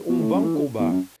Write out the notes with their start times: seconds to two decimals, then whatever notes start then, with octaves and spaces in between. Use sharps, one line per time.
0.09 B2
0.20 A2
0.33 F#2
0.44 E3
0.55 D3
0.79 E2
0.90 F#2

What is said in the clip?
onwankelbaar.